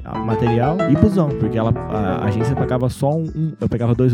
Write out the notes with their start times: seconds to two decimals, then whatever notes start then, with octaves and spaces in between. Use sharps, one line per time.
0.14 A2 B5
0.30 A3 A5
0.47 A3 G#5
0.63 A3 F#5
0.79 E3 E5
0.95 E3 D#5
1.12 E3
1.28 A3
1.44 B2
1.60 B2
1.76 E2
1.92 A3
2.08 B2 C#5
2.24 E2 B4
2.40 E2 A4
2.57 A3 F#4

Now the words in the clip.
material e busão, porque ela, a, a agência pagava só um, um, eu pegava dois